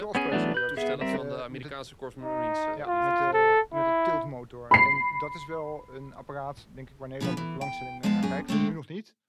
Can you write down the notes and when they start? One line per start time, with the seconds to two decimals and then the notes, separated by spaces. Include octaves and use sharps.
0.15 B3 C#4 G#4
0.32 E3 F#3 A3 B3 D4
0.54 B4 G6
0.77 B3 G#4 E5
1.01 G3 C4 A#4 E5
2.23 D#4
2.87 F4
3.33 A4
3.74 E4
4.71 B5 C7
7.20 B2 D3 F3 B3 B4
7.37 E3
7.61 G5
8.03 F3 G#3 B3 F5 A5
8.23 F#2 G#4
8.48 D3 G#3 A3 C4